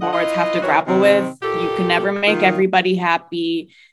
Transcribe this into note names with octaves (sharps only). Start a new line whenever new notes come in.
D3 D#5 F#5
E4 F4 B4 D#5
D#3 E3 F#3 F#4 A#4 C#5
C3 D#3 C4
A#2 G4 A4
D#3 D#4 F4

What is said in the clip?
boards have to grapple with. You can never make everybody happy.